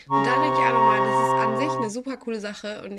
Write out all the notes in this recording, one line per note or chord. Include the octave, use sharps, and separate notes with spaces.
C#3 A#5 C#6
C3